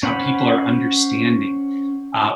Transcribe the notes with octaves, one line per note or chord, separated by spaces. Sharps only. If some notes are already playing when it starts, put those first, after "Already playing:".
C#4 C5 F#5 B5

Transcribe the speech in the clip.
how people are understanding uh,